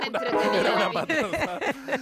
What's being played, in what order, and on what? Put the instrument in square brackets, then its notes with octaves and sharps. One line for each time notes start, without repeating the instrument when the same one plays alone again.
[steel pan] E5
D#4 G#4 B4
B4 C5
F4 F5 G#5
A#5 C6 C#6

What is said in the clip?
era una matanza.